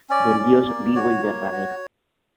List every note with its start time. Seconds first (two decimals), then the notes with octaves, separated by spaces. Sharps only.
0.10 C#4 D5
0.39 C#4
0.67 A#3
0.95 F#4 C#5
1.23 A#3
1.52 F#4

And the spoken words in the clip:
del Dios vivo y verdadero.